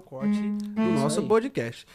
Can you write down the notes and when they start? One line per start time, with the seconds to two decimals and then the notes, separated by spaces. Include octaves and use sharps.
0.21 G#3
0.77 A3